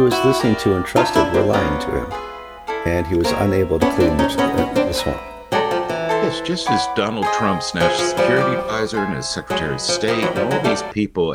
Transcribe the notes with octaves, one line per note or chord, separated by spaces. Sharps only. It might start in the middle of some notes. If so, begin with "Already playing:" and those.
Already playing: D5 G5 C6 D#6
E4 F#4
G4 A#4 D5 F5
D#4 F4 C#5 E5 A5
D4 E4
C4 D4
B3 C#4 D5 F5 A#5 D#6
F4 G#4 B4 E5
E4 A4 D5 F5
A#3 C4 A#4 C#5 E5
B3 C#4 E4 A4 D5
C4 D4
C#4 D#4
B3 C#4 F#4 B4 D#5
B3 C#4
C4 D4
B4 E5 G5 A#5
F#3 G#3 A4 D5 G5 A#5
F3
E3
A4 C5 E5 A5
C#5 F#5 B5 D6
G#4 C5 D#5 G5
F3 G#4 B4 E5 G#5
F3
F3 G3
D5 G5 B5 D6
C5 E5 G#5
F#3 G#3 G#4 B4 D#5
F3
F3 E4 G4 A#4 D#5
E3 F#3
F3 G3
F#3 G#3
G3 A3 A4 D5 F5 A5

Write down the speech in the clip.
was listening to and trusted were lying to him, and he was unable to clean the uh, the swamp. Yes, just as Donald Trump's national security advisor and his secretary of state and all these people